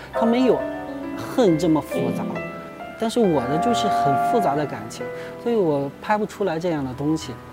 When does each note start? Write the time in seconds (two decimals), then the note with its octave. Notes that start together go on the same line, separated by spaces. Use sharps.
0.13 C5 D#5 E5 F#5 A#5 A6
0.88 C#4
1.94 E3 F3 G#3 B3 C4
3.33 G3 A#3 C#4 F5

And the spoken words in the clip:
她没有恨这么复杂，但是我的就是很复杂的感情，所以我拍不出来这样的东西。